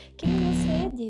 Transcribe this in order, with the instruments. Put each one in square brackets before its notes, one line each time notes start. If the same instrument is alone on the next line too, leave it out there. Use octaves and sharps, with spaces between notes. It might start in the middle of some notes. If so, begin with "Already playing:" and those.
[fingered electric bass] D1 F3 B3